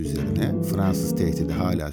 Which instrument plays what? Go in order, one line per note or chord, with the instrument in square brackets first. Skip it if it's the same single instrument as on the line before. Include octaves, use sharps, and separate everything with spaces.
[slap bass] C#3 [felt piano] A3
[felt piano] G2
[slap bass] D3
[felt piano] E4
[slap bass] E3
[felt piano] F3
G3
C#2
A#3
C#3
C#4
A2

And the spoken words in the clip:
üzerine Fransız tehdidi hala